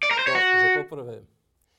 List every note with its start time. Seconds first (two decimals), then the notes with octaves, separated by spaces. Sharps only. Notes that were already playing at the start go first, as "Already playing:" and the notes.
0.03 D5
0.11 A#4
0.19 C5
0.27 C#5
0.35 F#4